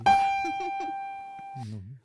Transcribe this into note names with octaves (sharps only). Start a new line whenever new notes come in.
G5